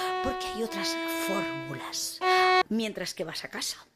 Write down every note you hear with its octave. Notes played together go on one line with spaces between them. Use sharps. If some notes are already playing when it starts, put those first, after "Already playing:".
Already playing: F#4
E4
F#4